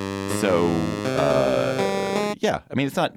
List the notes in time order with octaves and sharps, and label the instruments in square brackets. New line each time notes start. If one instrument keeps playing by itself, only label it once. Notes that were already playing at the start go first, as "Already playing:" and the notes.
Already playing: [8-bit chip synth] G2
G#2
C3
C#3
C3
G3
G#3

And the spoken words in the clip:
So uh, yeah, I mean, it's not.